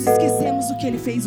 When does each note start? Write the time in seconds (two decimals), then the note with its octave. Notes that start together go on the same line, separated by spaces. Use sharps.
0.07 A4 B4 D#5 F#5
0.46 F5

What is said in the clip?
esquecemos do que ele fez